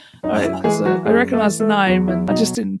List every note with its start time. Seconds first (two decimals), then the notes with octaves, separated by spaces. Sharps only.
0.23 F#2 D#4
0.44 E4
0.64 E3 G#3 G#4
0.85 F#3 F#4
1.05 F#2 G#3 G#4
1.33 A3 A4
1.46 E3
1.60 A3 A4
1.87 E2 F#3 F#4
2.08 E4
2.28 B2 F#3 D#4